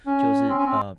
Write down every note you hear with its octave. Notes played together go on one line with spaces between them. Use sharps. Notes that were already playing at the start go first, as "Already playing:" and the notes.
C#4
C4
C#4
C4